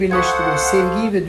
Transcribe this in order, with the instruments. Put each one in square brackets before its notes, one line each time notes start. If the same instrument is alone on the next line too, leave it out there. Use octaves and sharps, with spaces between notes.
[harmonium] A4 F5 [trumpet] C5 [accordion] F#5 [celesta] C#6 D#6 G#6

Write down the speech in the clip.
birleştiriyor. Sevgiyi ve